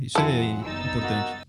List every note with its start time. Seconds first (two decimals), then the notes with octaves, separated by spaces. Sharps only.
0.15 F2 E3 F#3 E4 F4 G#4 A4 F#5
0.64 F#1 G3 B3 D#4 E6 A6
1.03 A#3 F#4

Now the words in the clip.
Isso é importante.